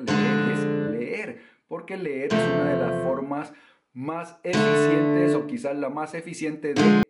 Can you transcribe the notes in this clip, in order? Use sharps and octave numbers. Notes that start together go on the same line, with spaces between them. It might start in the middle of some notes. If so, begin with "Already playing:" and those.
F2 D3 G#3 D4
E2 C3 F3 A3
D3 A3 D4
D3 F3 G#3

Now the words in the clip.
leer es leer, porque leer es una de las formas más eficientes o quizás la más eficiente de